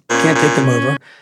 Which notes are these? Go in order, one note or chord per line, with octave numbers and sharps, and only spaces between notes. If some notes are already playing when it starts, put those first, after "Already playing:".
A#2 C#4
A#2
C#4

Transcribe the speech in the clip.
can't take them over,